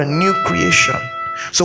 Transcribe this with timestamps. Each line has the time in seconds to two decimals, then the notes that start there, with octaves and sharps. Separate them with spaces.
0.12 E5